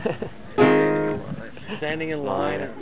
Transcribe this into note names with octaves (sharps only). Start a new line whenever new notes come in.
D#3 G#3 C4 F4 G#4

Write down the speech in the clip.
Standing in line, Standing in line.